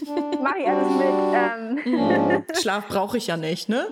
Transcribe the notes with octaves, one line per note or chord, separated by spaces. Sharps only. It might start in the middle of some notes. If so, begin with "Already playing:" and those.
D4
G3 D4 F#4
G#2 F3 C#4 D4